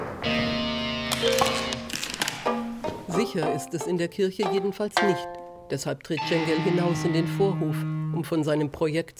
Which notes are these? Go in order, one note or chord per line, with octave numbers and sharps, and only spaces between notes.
D#2 C3 A#3 D#5
A#4 C5
A#3 C#4 B4
D#4
C#3 C4 G4
C4 F4
A4
G4 A4
F3
D#3 A5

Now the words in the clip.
Sicher ist es in der Kirche jedenfalls nicht. Deshalb tritt Cengel hinaus in den Vorhof, um von seinem Projekt